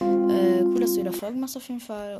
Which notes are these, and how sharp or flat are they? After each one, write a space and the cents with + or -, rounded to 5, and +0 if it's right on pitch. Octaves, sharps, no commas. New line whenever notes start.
G#3 -40 C4 +0 F4 +0